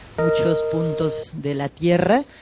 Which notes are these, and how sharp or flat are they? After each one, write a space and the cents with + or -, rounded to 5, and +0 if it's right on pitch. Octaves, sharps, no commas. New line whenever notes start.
A#4 -15 D#5 +0